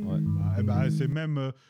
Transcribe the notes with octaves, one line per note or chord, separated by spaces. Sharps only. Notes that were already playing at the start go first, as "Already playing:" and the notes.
Already playing: G#3
D#3
G2
G2
G#3
D#3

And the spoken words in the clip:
hein. Ouais. Bah, eh ben, c'est même, euh,